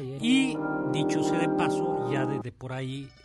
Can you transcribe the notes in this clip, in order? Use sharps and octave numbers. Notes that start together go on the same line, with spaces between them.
D3 D#3
G3 C4 F4
D3
G3 C4 F4
F3
G#3 D#4
F3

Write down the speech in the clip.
Y dicho sea de paso, ya desde por ahí